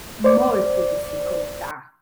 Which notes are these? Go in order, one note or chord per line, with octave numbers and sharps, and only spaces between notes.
C5 D5